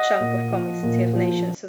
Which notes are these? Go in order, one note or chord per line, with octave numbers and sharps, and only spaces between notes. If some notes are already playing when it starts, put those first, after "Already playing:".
Already playing: D#5 F#5
A#2
F3
A#2
F3